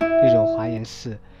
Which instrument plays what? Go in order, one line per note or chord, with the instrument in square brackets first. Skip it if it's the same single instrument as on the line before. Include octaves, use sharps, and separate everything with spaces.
[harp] E4